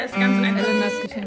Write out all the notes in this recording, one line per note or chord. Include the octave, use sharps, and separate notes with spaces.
G3
B4